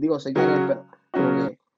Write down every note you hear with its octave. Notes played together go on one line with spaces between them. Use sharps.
C#3 F#3 C#4 F#4
C#3 F#3 C#4 F#4